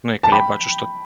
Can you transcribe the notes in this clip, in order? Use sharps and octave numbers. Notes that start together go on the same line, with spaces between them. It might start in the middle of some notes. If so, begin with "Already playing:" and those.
A5
G5 B5